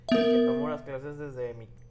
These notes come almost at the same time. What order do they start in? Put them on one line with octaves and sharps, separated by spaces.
E5 B3 A#4